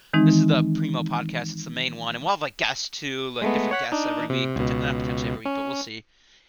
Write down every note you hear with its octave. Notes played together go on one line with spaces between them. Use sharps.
D#3 E3 G#3 C4 D#4
G#3 A3 B3
C#5 F#5 B6
D4 D#4
C3
C#2 B2
C#4